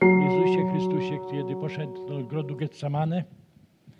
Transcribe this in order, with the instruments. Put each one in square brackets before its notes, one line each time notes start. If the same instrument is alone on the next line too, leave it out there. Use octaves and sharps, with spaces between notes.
[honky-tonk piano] F#3 C7